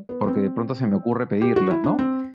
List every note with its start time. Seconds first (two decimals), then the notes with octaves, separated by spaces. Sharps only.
0.09 B3
0.23 B3
0.28 C4
1.42 G4
1.56 F#4
1.71 E4
1.84 D4
1.99 C4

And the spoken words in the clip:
porque de pronto se me ocurre pedirlas, ¿no?